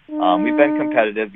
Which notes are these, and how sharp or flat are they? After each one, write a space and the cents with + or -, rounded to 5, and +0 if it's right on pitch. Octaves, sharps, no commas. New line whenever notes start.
D#4 -45